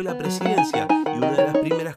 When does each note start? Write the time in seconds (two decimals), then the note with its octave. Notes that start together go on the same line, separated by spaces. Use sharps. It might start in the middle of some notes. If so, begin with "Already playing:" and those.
0.08 B3
0.25 F#3
0.41 F#3 F#5
0.58 D#4 G#5
0.73 D#3 F#5
0.89 D#4 G#5
1.06 D#3 F#5
1.22 D#3 D#5
1.38 D#3 C#5
1.54 D#4 C#5
1.71 D#4 B4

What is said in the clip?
la presidencia y una de las primeras